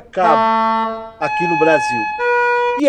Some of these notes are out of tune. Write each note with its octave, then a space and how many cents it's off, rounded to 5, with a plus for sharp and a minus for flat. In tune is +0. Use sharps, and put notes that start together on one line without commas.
A3 +30
G#5 +40
B4 -35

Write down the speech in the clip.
cabo aqui no Brasil. E